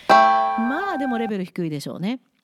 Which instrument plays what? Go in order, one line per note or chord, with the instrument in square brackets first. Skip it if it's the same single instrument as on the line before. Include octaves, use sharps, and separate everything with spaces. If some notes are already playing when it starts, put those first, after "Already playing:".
[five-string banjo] A3 E4 [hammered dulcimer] G5